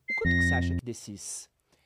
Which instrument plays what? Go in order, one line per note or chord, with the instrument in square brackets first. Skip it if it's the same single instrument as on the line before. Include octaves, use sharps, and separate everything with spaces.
[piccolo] C7
[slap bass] F2 [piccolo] A#6